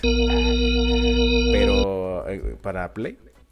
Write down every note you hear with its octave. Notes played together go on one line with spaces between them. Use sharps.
A#1 B3 A#4